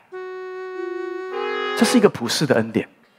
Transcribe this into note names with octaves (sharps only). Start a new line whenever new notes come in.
F#4
F4
C4 G#4 A#4
B4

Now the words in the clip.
这是一个普世的恩典，